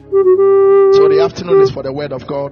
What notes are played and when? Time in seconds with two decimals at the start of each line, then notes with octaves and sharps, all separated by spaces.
0.12 G4
0.24 F#4
0.36 G4
1.50 G4